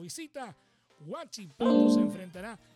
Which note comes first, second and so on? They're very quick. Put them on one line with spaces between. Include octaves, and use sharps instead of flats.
A#3 C5 D4 G#3